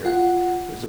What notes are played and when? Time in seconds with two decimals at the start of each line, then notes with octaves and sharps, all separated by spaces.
0.05 F4 F#5